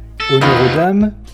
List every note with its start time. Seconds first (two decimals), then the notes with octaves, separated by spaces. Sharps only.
0.20 A4
0.41 D#2 D#3 F3 B3 F4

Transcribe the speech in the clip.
honneur aux dames,